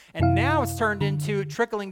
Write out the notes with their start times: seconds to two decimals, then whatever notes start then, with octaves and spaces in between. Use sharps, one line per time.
0.20 F#2 C3 E4 F5
1.01 D3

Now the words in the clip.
And now it's turned into trickling